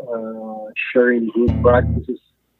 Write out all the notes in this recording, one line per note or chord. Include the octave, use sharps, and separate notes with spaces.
D#2 A2 A3 C4